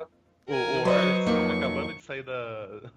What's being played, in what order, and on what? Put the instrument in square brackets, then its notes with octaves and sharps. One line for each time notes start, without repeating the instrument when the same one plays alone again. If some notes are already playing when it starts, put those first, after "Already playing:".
[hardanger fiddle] A#4 G#5
[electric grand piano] F#3 [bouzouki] B4 D#5 [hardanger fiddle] C5 C#6
[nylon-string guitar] F2 A#3 D#4 [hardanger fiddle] C#6